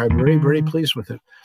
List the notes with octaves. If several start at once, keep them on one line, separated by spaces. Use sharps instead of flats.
E2
E3
D#3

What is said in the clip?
I'm very very pleased with it,